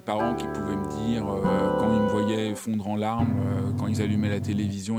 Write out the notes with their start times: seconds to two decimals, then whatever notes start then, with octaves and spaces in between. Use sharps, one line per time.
0.19 D2 E4 G4 F#5
1.44 F#3 B3 C4 D4 B4
3.19 G2 A#2 C#3 B3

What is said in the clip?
parents qui pouvaient me dire, euh, quand ils me voyaient fondre en larmes, euh, quand ils allumaient la télévision